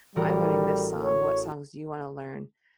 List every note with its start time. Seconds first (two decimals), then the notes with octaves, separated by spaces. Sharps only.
0.16 A1 G3 F#4 A#4
1.04 C#5